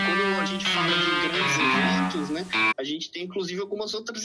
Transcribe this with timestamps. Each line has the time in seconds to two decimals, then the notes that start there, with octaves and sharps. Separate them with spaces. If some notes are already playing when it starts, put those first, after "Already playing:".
Already playing: G3
0.67 F#3
0.74 F3
0.81 E3
0.88 F3
1.35 D3
1.41 C#3
1.60 C3
1.73 G2
1.79 F#2
2.55 A2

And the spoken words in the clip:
Quando a gente fala de grandes eventos eventos, né, a gente tem inclusive algumas outras